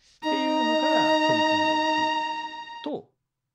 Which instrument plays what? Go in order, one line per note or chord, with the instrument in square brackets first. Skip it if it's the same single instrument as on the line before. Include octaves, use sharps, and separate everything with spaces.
[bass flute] D#4 [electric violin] A#5